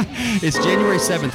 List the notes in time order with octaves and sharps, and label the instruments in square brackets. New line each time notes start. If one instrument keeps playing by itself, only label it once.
[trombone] C3 [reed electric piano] A3 B3 G#4 [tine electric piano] D4 B4 [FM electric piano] C#6 A#6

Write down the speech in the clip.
it's January seventh.